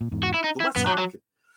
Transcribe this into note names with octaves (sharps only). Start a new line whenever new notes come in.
A#2
E2 G#2
F#4
E4
D#4
E4
F#2 A#2 B3
F#3
F#3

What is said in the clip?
do massacre.